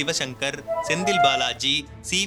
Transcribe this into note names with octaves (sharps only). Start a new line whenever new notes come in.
E5
B5
D5
G#4
F5